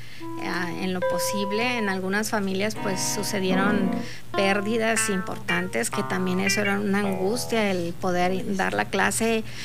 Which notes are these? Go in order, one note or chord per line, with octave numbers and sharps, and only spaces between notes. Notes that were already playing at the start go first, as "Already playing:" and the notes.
E4
C5 B5
C#3 B3 D#4
D#3 E3 F#3 A#3 C4 C#5
F4
A3
A#4
C3
G4
C#5
E2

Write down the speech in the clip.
en lo posible. En algunas familias pues sucedieron pérdidas importantes, que también eso era una angustia, el poder dar la clase